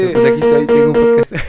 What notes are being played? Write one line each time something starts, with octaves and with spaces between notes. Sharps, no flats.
A#3
A#3
A#3
A#3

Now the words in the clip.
Pero pues aquí estoy, tengo un podcast.